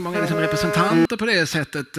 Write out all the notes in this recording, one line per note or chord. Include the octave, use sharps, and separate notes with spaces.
G#3
F3
G#3
E3